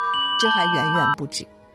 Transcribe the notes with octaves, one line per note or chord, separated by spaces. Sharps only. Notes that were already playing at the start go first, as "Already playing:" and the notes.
Already playing: B5 D6 G6
F#7
A5 D6 G6 G7
B5 E6 G6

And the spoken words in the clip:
这还远远不止。